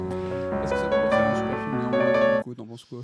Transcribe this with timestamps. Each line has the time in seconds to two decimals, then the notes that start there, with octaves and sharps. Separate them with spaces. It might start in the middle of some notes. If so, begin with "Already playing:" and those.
Already playing: F#2 F#3
0.11 F#3
0.31 C#4
0.51 C#2
0.71 C#4 B4
0.91 A3 C#5
1.12 A2 D5
1.33 F#3
1.52 A3
1.72 B2
1.93 B2 C#5
2.00 D5
2.07 C#5
2.14 A3 D5
2.21 C#5